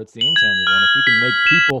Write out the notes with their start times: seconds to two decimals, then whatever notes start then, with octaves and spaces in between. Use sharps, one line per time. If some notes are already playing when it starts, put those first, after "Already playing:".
0.21 F#7
0.36 G#6
0.67 F6
1.07 B6
1.47 E7